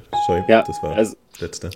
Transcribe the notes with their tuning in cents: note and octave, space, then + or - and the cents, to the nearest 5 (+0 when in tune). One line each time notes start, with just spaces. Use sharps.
G#5 -10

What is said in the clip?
Sorry, ja, das war also, das letzte.